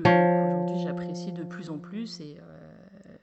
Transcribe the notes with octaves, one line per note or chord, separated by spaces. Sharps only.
F3 C#5